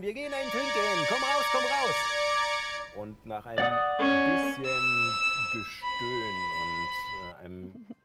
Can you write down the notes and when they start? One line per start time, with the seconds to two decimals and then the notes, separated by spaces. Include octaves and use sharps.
0.20 D5 A#5 D6 G#6 C#7
3.58 D5 F#5 D#6
3.99 C#4
4.66 E6
5.83 B5